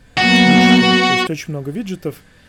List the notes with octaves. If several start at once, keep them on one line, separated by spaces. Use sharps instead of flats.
F#3 A#3 B3 F#4